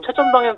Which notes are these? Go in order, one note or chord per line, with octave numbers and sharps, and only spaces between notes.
F#5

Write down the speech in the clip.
최전방에는